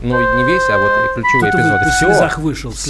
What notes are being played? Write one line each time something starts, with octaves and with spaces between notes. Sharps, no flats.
C5
B5
F#5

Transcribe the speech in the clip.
Ну, не весь, а вот Да. ключевые Тут в- эпизоды. ты в Все, слезах вышел, в все.